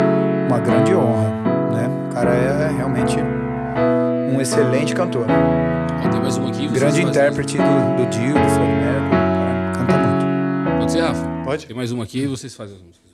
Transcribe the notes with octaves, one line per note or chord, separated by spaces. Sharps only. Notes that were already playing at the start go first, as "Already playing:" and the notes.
Already playing: C#3 F#3 A3 E4
A2 A3 E4
C#3 F#3 B3 E4
C#2 C#3 F#3 A3
C#2 B2 A3
B2 B3 E4
B2 A3 E4
E2 C#3 E3 C#4 E4
A2 F#3 B3
C#3 A3 E4
C#3 F#3 C#4 E4
F#2 C#3 A3 C#4 E4
F#2 F#3 C#4 E4
C#3 F#3 C#4 E4
E2 E3 C#4 E4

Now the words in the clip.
uma grande honra, né? O cara é realmente um excelente cantor. Ó, tem mais uma aqui. vocês Grande intérprete do, do Dio, do Fred Mercury. O cara canta muito. Pode ser, Rafa? Pode. Tem mais uma aqui vocês fazem as músicas.